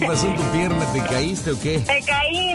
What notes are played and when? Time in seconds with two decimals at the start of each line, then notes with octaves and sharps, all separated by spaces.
0.12 F2 C3 D#3 F3 A3 A#3 F4
0.36 G3
0.41 F3 A3
0.70 C3 F3 G3 A3 D4
0.98 F3